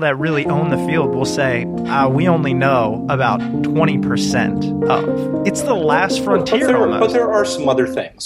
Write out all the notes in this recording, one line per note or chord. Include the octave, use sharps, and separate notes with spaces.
D#4
F3
C4
G#4
D#4
F3
A#3
C3
F3
F4
A#3
C3
A#3
D3
G3
D3
A#3
D3
A#4
C4
D#4
D5
A#4
C4
C5
C4
F4
D#5
C5
C4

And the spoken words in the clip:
that really own the field will say uh, we only know about 20% of it's the last frontier but there, almost. but there are some other things